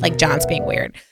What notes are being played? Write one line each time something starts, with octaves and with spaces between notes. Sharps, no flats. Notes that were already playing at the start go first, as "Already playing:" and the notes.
Already playing: B2
A#4
B4
E5
F#5
D5
C#5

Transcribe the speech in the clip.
Like John's being weird.